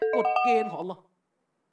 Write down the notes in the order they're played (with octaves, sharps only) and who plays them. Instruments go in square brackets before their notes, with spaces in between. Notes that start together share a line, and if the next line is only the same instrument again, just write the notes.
[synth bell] A4
D#5
F#5
F#5